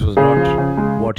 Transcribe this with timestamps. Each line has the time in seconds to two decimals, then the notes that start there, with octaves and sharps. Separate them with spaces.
0.17 C#3 G#4
0.37 F3
0.58 C#3
0.77 G#3